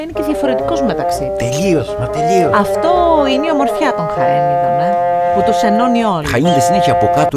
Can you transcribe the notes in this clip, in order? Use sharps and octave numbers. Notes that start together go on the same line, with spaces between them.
G#3
G3
C3
C#3
C#3
D#3
F3
G3
G#3
G#3
A#3
G3
G#3
G3
G#3
G3
G#3
G3
G#3
G3
G#3
G3
A#3
G#3
G3
G#3
F3
F3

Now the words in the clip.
είναι και διαφορετικός μεταξύ τους. Τελείως, μα τελείως. Αυτό είναι η ομορφιά των Χαένιδων, ε, που τους ενώνει όλους. Χαΐνιδες είναι και από κάτω,